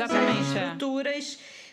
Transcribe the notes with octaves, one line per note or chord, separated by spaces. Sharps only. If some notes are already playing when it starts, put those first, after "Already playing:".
G#3 B3 E4
C#3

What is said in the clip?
as é. estruturas é.